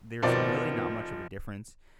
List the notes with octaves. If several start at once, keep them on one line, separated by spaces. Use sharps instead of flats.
F1 B2 D#3 F3 C4 D5